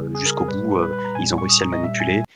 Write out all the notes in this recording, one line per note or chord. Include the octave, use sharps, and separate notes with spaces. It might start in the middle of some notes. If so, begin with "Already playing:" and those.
Already playing: C#3 G3 G#4
G#4
A#4
G#4
A#2 G3 B4
B4
B4
B5
A#5
A#2 G3 G#5
C#6
D#6
A#5
D#5
A#2 G3 E5
G#5